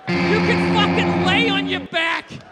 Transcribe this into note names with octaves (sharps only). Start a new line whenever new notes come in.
F#2 F3